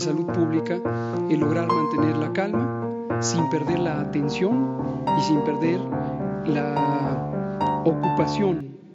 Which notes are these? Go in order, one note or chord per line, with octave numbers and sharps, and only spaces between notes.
F3
A#2
A#3
A#2
F3
A#2
A#3 C6
A#2
F3
A#2
A#3
A#2
C3 A#5
D2
G3
A#3
C3
D2
G3 A#5
A#3
C3
D2
G3
A#3
D3 A#5
D2
G3
D2 A#5
D3
A5
D2